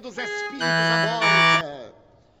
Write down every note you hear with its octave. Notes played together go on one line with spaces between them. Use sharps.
G#4
E3 F#6 G6
E3 A#5 C#6 D6 F#6 A6